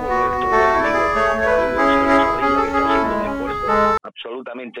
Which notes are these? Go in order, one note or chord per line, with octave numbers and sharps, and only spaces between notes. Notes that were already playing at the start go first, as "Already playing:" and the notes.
Already playing: B3
F#4
F#4
A3 A4
E4
D5
G#4
A3 C#5
A3 C#5
B4
E4
C#4 G#4
E4
G#4
G#4
C#4 G#4
A4
C#4
G#4
E4
A4
G#3
C#4
G#4
G#3 A4